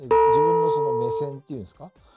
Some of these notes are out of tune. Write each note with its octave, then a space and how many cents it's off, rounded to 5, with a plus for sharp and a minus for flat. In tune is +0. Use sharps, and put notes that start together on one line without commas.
A4 +30 A#5 +45